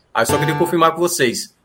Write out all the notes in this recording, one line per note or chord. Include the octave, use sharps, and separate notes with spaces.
D3